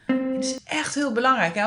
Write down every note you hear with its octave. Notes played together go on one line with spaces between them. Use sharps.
C4